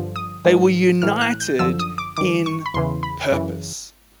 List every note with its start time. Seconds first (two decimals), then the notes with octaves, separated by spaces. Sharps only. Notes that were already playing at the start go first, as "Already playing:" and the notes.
Already playing: G2 D3 F3
0.16 D#6
0.45 G#2 E3
1.02 A2 E3 F6
1.21 F#6
1.40 G6
1.59 F#2 D3 F3 E6
1.79 D#6
1.98 D6
2.17 G2 D#3 D6
2.46 C#6
2.66 B5
2.74 E2 C#3 E3 C6
3.03 B5
3.32 F#2 C#3 E3